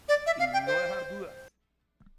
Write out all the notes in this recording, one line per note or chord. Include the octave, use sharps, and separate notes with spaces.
D5
E5
F5
G5
C5